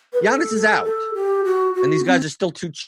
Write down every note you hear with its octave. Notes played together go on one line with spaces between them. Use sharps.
B4
A4
A4
A4
G4
F#4
F#4
C4